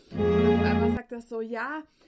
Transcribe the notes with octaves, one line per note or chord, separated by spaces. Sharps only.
F2 G#3 A#3 G#4